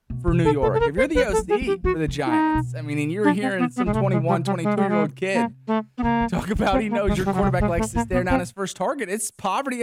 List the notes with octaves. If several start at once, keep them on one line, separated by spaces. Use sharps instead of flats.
B2
C3
B2 A4
C3 A4
A4
F3 A#4
F3 C5
F#3 B4
G3 A4
F#3
G#4
F3
G4
E3 F#4
E3
E4
D#4
B2
D4
C4
B3
B3
B2 G#3
C3 A3
G#3
G3
G3
G#3
G3
G#3
A#3
A3
B3
C#3 A#3
G3
E3
D3
D3 C4
A#3
C#3 G#3
G3
F#3
C3 G3
B2 G#3
A#2 A3
A2 A#3
B2 B3
A#2 C4